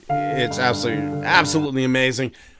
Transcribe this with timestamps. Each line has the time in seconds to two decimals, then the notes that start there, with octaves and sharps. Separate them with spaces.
0.09 D3 F5
0.30 D3
0.51 G2
0.71 G2
0.92 D3
1.13 D3
1.33 G2